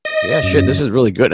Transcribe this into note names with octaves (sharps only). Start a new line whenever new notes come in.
D#5
F#2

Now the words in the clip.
yeah, shit, this is really good.